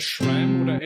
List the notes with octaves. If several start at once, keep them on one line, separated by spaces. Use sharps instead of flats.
C3 F3 C4